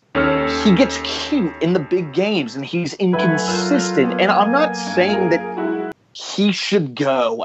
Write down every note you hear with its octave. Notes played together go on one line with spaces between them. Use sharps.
D#2 C#4 A4 C#5 F6
F#3 A3 D#4 B4 E5 F#5 G#5 B5
F4 A4 A#4 C#5 E6 F#6 G6
A#3 B3 G#5
G2
F4 G#4 A#4
G#3 E4 F#4